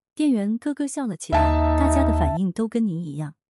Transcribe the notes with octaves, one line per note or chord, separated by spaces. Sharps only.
D#2 D#4 E5 A5